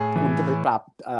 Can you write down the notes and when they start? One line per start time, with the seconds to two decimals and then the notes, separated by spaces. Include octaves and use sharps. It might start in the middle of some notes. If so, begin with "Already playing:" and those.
Already playing: A2 G#4
0.16 E3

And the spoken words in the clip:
คุณจะไปปรับ